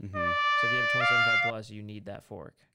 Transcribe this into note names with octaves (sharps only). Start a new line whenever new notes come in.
D5
F5